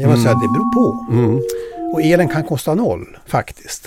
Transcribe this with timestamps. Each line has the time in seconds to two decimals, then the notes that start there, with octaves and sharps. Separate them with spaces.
0.24 A#3 B3 G5 C#6
1.10 F#4 A4 A#4
1.72 E4 F5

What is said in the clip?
Jag var säga, det beror på. Mm. Och elen kan kosta noll faktiskt.